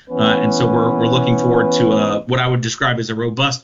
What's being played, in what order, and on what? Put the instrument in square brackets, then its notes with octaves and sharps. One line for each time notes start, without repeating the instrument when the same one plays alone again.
[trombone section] E3 B3 C#4 B4